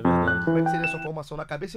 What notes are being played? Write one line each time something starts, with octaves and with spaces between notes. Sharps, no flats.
F2
F#6
E3
G5
E7